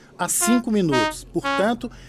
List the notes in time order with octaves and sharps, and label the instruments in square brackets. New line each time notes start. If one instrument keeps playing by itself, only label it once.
[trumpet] F4
D#4
C#4